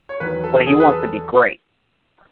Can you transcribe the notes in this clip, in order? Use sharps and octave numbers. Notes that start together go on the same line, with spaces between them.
C#5
E2 D#3 F#3 B4
A4
G#4
B4
A4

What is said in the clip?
but he wants to be great.